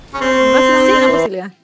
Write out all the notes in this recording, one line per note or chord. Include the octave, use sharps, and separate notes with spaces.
C#4
C4
E3